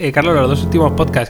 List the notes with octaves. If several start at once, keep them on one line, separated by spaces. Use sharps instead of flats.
F1 F2 C#3 A3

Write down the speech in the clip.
eh, Carlos, los dos últimos podcasts